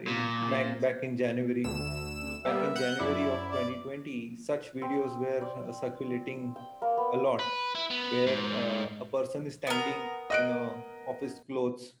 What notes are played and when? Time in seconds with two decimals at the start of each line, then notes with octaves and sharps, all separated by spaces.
0.08 A#2
1.64 D2 E6 E7
2.45 G3 A#3 B3 E5
2.76 F#5 G6
2.99 F#2 E4 D5
3.51 D5
4.82 C4
5.41 D5
6.56 G5
6.82 A#3
6.97 B3
7.39 B4
7.75 E4
7.90 B3
8.27 G#2
9.67 B3 A#4
10.30 D#5 F#6 D7